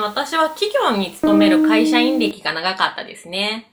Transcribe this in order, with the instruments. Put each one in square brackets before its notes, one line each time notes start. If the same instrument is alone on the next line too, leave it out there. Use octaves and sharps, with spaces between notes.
[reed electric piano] D#4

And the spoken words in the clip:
私は企業に勤める会社員歴が長かったですね。